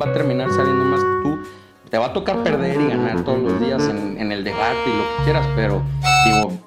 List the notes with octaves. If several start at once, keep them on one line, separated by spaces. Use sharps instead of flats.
C3 B4 C#5
E2 G2 F#4
A#3
G#3
F3
D3
B2
F2
A#2
F#2
A#3
D3
A#3
B1 C#3 A#5
F#5 E6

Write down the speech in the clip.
va a terminar sabiendo más que tú. Te va a tocar perder y ganar todos los días en, el debate y lo que quieras, pero digo,